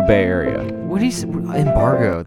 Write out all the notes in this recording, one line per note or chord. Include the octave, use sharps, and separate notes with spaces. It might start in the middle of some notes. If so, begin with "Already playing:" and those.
Already playing: C3 E5
A#3
A#3
A2 C5
A2
F3
F3
A2
F3
G3 F5
E5
C4
D5
C4 C5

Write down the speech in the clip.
Bay Area. What do you s- embargo?